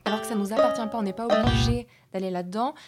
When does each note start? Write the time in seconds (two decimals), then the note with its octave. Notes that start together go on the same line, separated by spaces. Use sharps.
0.06 A3 G4
0.57 C#4 D#5
1.30 A3 D#5 G5
1.43 G1 C2 A#2 B3 G4